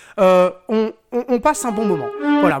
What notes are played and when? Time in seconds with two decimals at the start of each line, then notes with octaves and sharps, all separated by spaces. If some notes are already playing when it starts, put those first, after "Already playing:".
1.60 G#4
2.19 D4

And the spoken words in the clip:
on passe un bon moment voilà